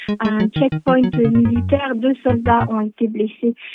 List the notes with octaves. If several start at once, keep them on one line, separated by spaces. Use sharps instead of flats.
G#3
G#3
F#3
D#3
D#3
F3
F#3
D#3
C#3
A#2
G#2
F#2
G#2
F#2
A#2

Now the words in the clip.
À un checkpoint militaire, deux soldats ont été blessés